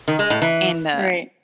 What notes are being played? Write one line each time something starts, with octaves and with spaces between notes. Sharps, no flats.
D#3
G#3
A2
E3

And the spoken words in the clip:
in the right.